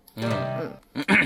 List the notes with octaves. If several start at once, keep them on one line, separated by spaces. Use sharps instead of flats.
C3 D#3 G3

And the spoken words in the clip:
嗯嗯，